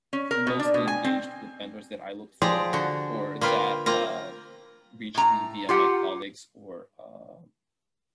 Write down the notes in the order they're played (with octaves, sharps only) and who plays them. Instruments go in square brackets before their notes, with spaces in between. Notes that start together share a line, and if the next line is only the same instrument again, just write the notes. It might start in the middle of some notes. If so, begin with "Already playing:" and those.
[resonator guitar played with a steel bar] C#4
A#4
B2
D4
B2
G#5
C4
[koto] F3 G#3 G4 G#4 D5 A#5
D3 F#4
A#3 F4 B4 F5 G5
A#3 C4 F4 A#5
[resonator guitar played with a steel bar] A2 A#5
F4 G4 F#5